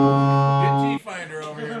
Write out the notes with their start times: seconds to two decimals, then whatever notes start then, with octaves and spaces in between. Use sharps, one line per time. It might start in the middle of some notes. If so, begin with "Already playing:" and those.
Already playing: C#3